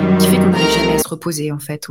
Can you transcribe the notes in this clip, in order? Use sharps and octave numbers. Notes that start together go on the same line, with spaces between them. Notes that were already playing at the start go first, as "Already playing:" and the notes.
Already playing: F#2 D#3 G3
C2 C3 D#3 A3 A#4 A#5